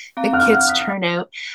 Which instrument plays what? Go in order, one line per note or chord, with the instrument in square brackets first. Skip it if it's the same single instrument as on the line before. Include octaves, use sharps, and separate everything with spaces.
[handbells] C4 F5 A#5
[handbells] F5 [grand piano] F#5 F6 F#6
[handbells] D#6 B6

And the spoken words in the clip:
the kids turn out?